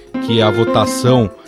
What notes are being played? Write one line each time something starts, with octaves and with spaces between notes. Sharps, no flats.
C4
A#4
F4
F4
C4 C5
C4
A3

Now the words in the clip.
que a votação